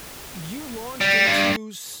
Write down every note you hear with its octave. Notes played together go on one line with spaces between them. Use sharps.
G3
G2